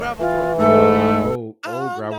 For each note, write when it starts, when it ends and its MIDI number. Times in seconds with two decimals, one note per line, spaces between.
0.20 1.21 52
0.20 0.53 65
0.58 1.29 44
0.58 1.29 57
0.58 1.33 69